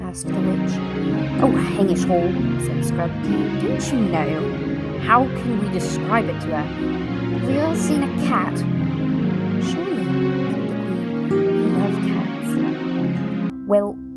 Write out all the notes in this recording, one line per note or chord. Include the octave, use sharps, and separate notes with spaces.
D#3 F#3 C4 D#4
D#3 F#3 C#4 G#4
C#3 G#3 C4 D#4
F2 D#3 F#3
F2 C#3 F#3 C4 F4
C3 D#3 A#3 F4
G#2 D#3 A#3
C#3 G#3 D#4 F#4
F2 C#3 G#3 C4 D#4
F2 C#3 F#3 C#4 G#4
F2 D#3 G#3 C#4
F#2 C#3 F#3 C4
C#3 F#3 A#3
D#3 A#3 C#4 F#4
G#2 D#3 A#3 D#4
F3 C4 D#4 F#4
A#2 F#3 C#4 F4
G#2 F#3 A#3 F4 G#4
F#2 F3 A#3 C#4
C3 F3 G#3
F#2 D#3 G#3 C4
G#2 D#3 F#3 A#3
F3 C4 F#4
C#3 F#3 C4 F#4
A#2 G#3 C#4
D#3 A#3 C#4
F3 A#3 D#4
C3 F3 G#3 C4 F#4
D#3 A#3 C#4
F3 C4 D#4 F#4
C#3 F3 G#3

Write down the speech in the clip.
asked the witch. Oh, hang it all, said Scrub. Don't you know? How can we describe it to her? Have you ever seen a cat? Surely, said the queen. I love cats. Well,